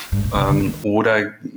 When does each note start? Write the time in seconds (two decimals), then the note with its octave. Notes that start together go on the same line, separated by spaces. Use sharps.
0.12 G2
0.24 A#2
0.36 C3
0.47 D3
0.60 D#3